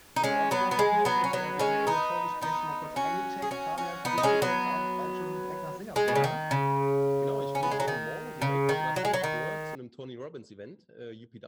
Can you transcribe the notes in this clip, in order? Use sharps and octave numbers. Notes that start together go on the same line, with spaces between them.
D#4
G#3 C#4
F#3 B3
B3
G#3
F#3 B3
C#4
F#3 B3
G#3 C#4
B3 D#4
B3 D#4
C#4 F#4
G#4
C#4 F#4
C#4 F#4
B3 D#4
D#4
G#3 C#4
F#3 B3
G#3
B2
C#3
D#3
C#3
C#4
B3
G#3
F#3
D#3
C#3
D#3
F#3
G#3
F#3
D#3